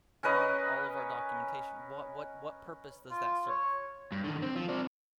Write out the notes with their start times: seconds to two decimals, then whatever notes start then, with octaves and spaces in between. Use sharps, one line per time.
0.23 C#4 A#4 B4 D#5
3.11 F4
3.49 C#5
4.12 G2
4.24 D3 D#3
4.42 C4
4.56 F3
4.69 C4 D5